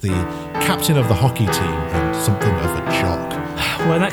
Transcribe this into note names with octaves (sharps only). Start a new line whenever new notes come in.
E2 D3
F2 D3 A4
F2 E3
E2 C3 E3 G#4
A2 E3
E2 C3 E3 G#4
F4
F2 C3 E3 E4
E2 D3
F2 E3 G#4